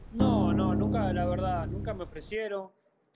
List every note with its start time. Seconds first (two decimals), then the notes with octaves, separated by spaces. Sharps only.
0.20 C#2 G#2 C3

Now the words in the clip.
No, no, nunca, la verdad, nunca me ofrecieron